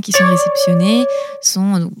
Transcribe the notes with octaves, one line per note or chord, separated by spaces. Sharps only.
C#5 D5